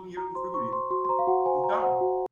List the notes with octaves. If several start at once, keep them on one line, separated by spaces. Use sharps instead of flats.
F#4 A#5
C5 C6
C5 C#6
C5 C6
F#4 C6
C6
C5 A#5
F5
F#4 F#5
C5 G#5
C5 A#5
C5 F#5
F#4